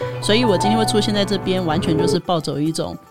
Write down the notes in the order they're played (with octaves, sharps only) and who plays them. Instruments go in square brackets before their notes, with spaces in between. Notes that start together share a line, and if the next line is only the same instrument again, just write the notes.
[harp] B2 [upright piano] B4
[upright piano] B5
[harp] B1
[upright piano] A5
[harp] B3 [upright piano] A5
[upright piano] F#5
[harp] B3
B1
B2
F#1
[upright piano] A4